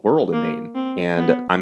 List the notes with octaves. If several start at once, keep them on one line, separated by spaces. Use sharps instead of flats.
A#3
C4
B3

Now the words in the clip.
world in Maine, and I'm